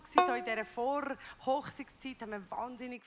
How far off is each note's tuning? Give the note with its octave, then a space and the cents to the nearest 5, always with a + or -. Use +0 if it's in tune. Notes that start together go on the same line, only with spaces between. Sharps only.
F#4 -40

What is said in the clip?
gewesen, so in dieser Vorhochzeitszeit haben wir wahnsinnig